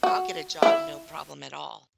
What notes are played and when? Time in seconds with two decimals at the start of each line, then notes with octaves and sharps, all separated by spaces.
0.03 F#4
0.62 E4